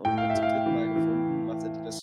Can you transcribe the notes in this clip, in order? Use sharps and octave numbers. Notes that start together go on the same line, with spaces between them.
A2 G5
F5
E5
A2
F5
E3
E3